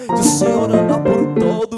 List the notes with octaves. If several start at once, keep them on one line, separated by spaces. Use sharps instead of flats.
F3 A#3 A#5
D3 A5
G3 A#3 D5
A2 D#5
F3 A3 D#5
D3 D5
G3 A#3 C5
D3
F3 A3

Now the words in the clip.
o Senhor andar por todo